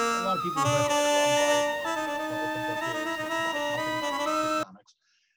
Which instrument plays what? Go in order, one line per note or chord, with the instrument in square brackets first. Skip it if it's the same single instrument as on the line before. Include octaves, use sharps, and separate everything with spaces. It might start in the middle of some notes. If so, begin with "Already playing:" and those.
Already playing: [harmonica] A#3 [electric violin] E6
[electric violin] D#6
[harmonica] C#4
D4
[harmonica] D4 [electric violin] A5
[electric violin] A#5
[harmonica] E4 [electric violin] A5
[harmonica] D#4
D4
D#4
[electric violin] A5
[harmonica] D#4
[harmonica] E4 [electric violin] A#5
[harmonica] D#4
E4
D#4
[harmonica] E4 [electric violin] A#5
[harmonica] D4
[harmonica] D#4 [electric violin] B5
[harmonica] D4
C#4
D4
[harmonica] D#4 [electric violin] E6